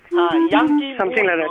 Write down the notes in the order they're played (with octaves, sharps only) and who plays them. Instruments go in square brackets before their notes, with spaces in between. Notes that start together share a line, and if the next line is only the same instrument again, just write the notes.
[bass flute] F4
E4
D4
D#4
D4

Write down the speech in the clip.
हाँ, Yang Kim Something Moon like that.